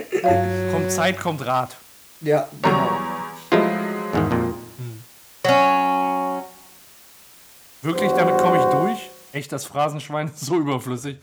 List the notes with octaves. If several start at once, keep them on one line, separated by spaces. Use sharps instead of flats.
G2 F#3 C#5 F5
E2 F#3 G3 C#5 A#5 C#6
F3 F#3 G#3 A3 E4 F4
E2 G#2 D#3
F2 A#2
F#3 C#4
E2 G2 F#4 C5